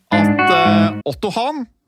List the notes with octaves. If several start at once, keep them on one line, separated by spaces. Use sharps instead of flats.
G#2 D4
F#4
G#2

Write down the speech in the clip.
at uh, Otto Hahn